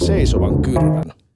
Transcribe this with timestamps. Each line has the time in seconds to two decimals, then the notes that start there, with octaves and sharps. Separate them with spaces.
0.01 E2
0.17 A#1
0.36 F2
0.50 C#2
0.76 D#3